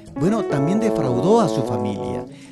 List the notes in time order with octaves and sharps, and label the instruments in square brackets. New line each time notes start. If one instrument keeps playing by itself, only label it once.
[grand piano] C#4
E4
F#4
[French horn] C#3 [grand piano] E4 A4
[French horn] A2
F#2
A2
B2
B2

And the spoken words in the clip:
bueno, también defraudó a su familia